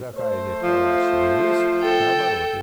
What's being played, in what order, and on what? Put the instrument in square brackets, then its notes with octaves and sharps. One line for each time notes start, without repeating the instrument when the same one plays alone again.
[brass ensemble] A3 C5
[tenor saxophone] F3
[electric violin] A4 G5